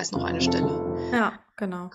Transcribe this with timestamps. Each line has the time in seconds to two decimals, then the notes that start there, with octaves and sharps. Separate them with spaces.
0.15 F1 F4
0.39 F2 C3 F3
0.47 A4
0.63 F1 A4
0.87 F2 C3 F3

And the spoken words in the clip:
ist noch eine Stelle. Ja, genau.